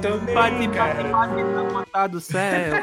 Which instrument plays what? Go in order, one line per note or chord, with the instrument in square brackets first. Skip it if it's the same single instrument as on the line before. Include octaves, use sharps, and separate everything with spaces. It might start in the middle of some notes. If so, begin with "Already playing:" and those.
Already playing: [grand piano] F#2 [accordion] G3
[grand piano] D3 A#3 [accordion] F#3
[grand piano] A#2 [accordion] F#3
[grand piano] G3 C#4 G4 A#4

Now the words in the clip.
também, bate, cara. bate, bate na porta do céu.